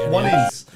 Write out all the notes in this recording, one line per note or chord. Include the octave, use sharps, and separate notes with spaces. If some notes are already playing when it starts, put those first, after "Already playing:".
Already playing: A#4 C#5
G5
F5